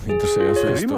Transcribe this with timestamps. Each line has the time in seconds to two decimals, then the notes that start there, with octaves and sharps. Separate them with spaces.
0.09 G#4
0.25 G#4
0.40 F4
0.56 C#5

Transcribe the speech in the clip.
Interesējās.